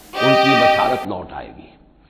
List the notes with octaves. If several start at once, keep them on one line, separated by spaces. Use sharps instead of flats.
G4 D#5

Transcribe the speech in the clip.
उनकी बसारत लौट आएगी।